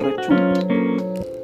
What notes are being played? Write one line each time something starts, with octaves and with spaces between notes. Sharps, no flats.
G#4
F#4
F#3 C#4 F4
A#3 C#4